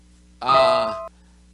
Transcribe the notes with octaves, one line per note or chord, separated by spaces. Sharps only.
E5 C6 D#6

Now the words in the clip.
Uh,